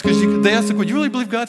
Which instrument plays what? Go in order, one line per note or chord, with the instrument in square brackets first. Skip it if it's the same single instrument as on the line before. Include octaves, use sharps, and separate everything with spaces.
[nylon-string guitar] G#3 C#4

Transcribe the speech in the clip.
because they ask the question, you really believe God?